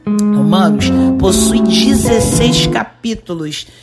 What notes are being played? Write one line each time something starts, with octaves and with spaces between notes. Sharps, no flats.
G#3
F#2 C4
A3 C#4 E4 F#4 G4
B4 F5 G#5
D3 E3 B3 F4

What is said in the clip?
Romanos possui 16 capítulos.